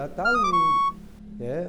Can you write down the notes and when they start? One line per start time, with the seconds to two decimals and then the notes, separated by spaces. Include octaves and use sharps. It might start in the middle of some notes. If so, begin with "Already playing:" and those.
0.25 F6
0.34 D#6
0.44 D6
0.53 C#6